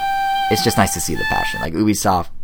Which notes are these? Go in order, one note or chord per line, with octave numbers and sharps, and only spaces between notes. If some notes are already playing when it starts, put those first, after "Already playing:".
Already playing: G5
A5